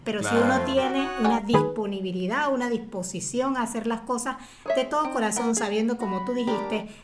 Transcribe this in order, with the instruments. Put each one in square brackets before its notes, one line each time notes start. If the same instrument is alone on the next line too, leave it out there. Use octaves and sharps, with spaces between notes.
[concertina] A3 F4 F5 [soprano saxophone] C4
[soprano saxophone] F#4 [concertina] G4 A#4 D5
[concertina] C#5 D#6 F#6
[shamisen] D3 G3 C#4 [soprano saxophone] G#5
[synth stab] D#3 G#4 B4
[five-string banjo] G#4 C#5 E5
C4
B3 A#4
G#4
[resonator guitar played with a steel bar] F#4 [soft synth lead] B5
[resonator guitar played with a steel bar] D4 G4 A#4